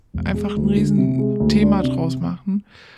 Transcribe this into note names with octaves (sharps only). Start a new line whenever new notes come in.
E1
G#3
D2
D3
C3
G#3
D2
D4
C3